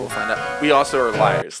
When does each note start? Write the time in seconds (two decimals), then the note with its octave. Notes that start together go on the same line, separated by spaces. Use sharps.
0.09 F#4 G#4 F5
0.36 B3 C#5
0.89 B4 C5
1.13 C3 D#3 G3 B3 C4 D#4